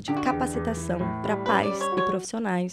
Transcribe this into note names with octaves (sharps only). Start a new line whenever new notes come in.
D3 G4
F#4
G4
E2
E2
E3
A2
G3
C#4 B4
D5
G3
C#5
F#4
C#5